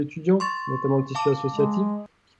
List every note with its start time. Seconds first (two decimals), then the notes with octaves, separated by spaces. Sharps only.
0.40 C6 C#6 A6
1.15 F5 A5 D6
1.51 G#3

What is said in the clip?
étudiant, notamment le tissu associatif, qui